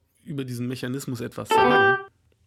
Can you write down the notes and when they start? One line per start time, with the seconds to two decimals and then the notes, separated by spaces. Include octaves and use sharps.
1.51 A4
1.58 G4
1.64 B3
1.71 G4